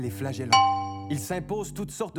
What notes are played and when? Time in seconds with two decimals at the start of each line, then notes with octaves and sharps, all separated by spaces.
0.05 G2
0.53 G5 C6
1.31 G1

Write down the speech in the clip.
les flagellants. Ils s'imposent toutes sortes